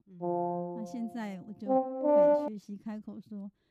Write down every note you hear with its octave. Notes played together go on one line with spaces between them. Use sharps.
F3
C4
D4